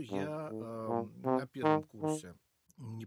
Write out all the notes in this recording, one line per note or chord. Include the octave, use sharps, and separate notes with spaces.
G2
A2
A#2
C3
D#3
D#3